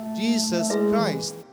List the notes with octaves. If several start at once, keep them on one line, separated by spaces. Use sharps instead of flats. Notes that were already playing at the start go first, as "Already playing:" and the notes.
Already playing: A3
A3
G#3 E4 G#4 B4 E5
E3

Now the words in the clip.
Jesus Christ.